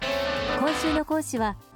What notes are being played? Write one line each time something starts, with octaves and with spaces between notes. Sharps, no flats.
E2 A3 C4 C#4
D4
B3 D4 A4
F2 D3 F4